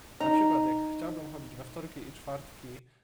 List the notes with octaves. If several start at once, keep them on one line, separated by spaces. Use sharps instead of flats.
D#4 A#5